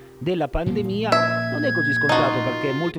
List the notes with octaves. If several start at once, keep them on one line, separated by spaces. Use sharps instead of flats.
A#2 F3 A#3
E5 G#6
D#4 F4 F#4